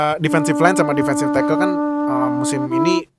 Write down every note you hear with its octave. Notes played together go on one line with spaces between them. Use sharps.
D4
E4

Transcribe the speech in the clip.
defensive line sama defensive tackle kan eh, musim ini